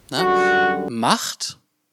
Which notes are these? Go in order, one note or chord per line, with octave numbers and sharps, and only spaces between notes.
F#2 D3 G3 F#4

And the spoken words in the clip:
Ne? Macht,